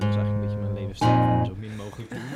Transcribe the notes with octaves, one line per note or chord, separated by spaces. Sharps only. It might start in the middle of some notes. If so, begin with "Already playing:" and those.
G#2
F2 A#2 D#4 G#5